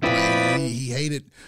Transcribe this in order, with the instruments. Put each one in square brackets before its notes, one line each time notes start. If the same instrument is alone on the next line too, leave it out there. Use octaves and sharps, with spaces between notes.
[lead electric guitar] C4 F4 [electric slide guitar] E4 B4 [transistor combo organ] D5 B5 D#6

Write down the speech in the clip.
Play. He he hated